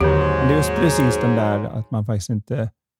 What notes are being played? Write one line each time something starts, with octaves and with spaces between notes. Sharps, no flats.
D#2 G#2 D3 F#3 G4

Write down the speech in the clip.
Men det är just precis den där att man faktiskt inte